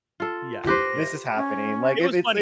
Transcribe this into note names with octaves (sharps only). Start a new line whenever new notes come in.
F4 A4
G4 B4 C5 A#6
C#4